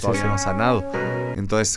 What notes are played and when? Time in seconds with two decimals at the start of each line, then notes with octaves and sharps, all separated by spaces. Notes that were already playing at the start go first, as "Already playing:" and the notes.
0.14 C#4
0.94 B2 A#4 B4